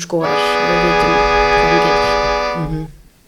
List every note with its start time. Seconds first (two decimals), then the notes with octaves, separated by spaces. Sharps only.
0.23 B3 G#4 D5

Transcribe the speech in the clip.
skorar og við vitum hvað hún getur. Mhm.